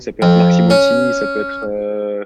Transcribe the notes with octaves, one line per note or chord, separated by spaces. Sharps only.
F2
C#4